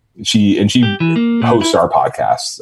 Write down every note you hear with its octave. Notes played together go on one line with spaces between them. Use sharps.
G4
E3
A#3
A#2
E4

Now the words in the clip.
she and she hosts our podcast.